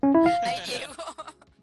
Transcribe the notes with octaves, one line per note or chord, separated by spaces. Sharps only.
C#4
E4
F5